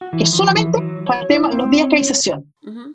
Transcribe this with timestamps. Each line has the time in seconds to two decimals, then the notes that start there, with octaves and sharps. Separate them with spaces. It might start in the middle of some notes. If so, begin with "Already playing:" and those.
0.01 F#4
0.13 E3
0.33 F3
0.55 E3
0.73 F#3
1.06 C#5
1.29 E4
1.52 C4
1.82 C#5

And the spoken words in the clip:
que solamente para el tema, los días que hay sesión.